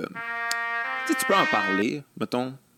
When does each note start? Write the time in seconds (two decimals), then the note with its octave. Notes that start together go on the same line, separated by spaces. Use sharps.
0.16 A#3
0.84 C4
1.30 D#4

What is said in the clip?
Tu sais, tu peux en parler, mettons,